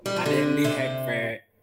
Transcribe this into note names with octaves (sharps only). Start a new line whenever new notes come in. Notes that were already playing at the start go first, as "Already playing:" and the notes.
G3
F3
D3
C3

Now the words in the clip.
ada yang dihack, Pe.